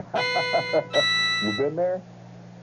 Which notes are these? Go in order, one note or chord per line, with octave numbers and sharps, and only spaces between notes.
B4 C7
E6 B6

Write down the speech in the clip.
You've been there?